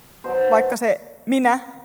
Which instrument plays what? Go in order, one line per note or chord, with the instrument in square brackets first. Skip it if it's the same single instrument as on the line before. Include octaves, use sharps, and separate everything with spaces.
[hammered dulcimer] B2 F#3 C5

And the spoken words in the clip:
vaikka se minä,